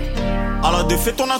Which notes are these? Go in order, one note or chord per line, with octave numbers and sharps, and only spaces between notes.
G3 A#3